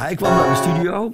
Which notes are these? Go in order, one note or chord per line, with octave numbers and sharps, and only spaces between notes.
C#3 F#4 C5 E5 G5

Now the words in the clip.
hij kwam naar de studio,